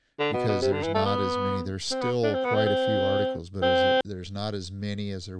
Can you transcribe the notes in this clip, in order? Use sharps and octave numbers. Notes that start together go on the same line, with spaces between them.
D3
B2
B2
C3
D3
E3
A3
B3
C4
B3
D4
C4
B3
C4
C4
C4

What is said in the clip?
because there's not as many. There's still quite a few articles, but as there, there's not as many as there